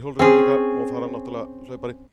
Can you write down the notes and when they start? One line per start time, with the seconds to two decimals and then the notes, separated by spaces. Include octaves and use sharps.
0.19 C4 C#4 G#4